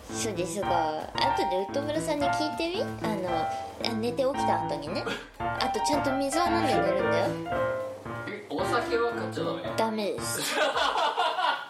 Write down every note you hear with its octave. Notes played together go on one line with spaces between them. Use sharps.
A2
E3
A#2 G5 A#5
A#2 A#5
A5
G5 A#5
A2
E3
A#2 F5 A5
A2
E3
A#2 E5 G5
A2
E3
A2 G5 A#5
E3
A#2
A#2 F5 A5
E5 G5
G5 A#5
A#2 F5 A5
E5 G5
E5 G5
A2 F5 A5
E5 G5
E3 D5 F5
C5 E5
A2 A#4 D5
E3
F5
A#2 C5 E5
A#2
A#2 G4
F4
E4
F4
A2
E3
A#2 E4
A#2